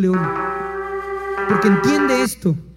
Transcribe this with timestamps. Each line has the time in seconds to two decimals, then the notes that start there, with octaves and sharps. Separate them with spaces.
0.13 F#3 G4
0.24 E3
0.36 F#3
1.38 G3
1.50 F#3
1.63 G3
1.99 G3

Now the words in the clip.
león. Porque entiende esto,